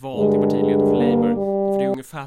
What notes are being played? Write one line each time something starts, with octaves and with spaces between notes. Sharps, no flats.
G2 D3 G#3
G#3
A#3
G3